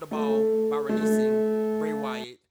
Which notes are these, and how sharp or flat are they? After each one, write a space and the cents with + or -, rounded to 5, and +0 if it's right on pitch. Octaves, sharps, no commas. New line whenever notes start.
A3 +0
A3 -25